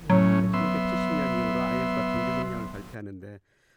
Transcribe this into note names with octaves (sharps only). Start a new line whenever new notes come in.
A2 F#3 C#4
B3 E5 C6